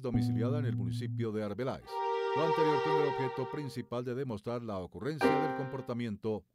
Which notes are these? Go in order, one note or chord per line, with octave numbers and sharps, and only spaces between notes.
A#2 B3
G4 A#4
C4 G4 A#4 G5